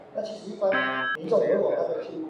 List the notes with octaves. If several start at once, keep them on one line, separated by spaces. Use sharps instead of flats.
C3 E6 G6 G#6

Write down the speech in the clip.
那其实一般民众也会往那边去